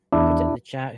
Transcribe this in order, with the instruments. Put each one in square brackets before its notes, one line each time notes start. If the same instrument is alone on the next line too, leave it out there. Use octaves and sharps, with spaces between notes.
[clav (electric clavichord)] E2 D4 E4